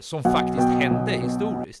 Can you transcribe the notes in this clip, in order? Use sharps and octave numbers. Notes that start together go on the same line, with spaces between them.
B1 F#5
B2 G5
B1
B2